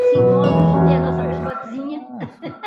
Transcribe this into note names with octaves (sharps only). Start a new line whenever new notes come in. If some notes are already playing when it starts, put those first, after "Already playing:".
Already playing: B4
B2 F#3 B3
F#1 E2 C#3 E3 G#3 C#5
E2 E3 C#4 F#4